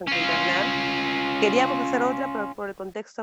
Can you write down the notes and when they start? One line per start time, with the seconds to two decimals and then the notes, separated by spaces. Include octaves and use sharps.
0.07 C#4 F4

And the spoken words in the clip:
encontrar nada. Queríamos hacer otra, pero por el contexto